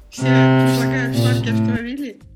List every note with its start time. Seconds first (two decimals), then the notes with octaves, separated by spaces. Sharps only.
0.22 C3
1.13 A#2
1.43 A2